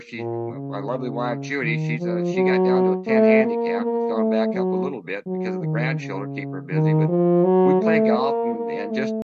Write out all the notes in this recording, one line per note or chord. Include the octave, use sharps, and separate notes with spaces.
A#2
C#3
C#3
D#3
F3
F#3
A3
A#3
A#3
A3
F#3
F#3
D#3
C#3
D#3
F3
F#3
A3
A#3
A#3
A3